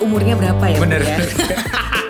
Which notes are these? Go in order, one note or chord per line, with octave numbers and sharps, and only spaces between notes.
G2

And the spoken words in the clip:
umurnya berapa ya? Bener. ya?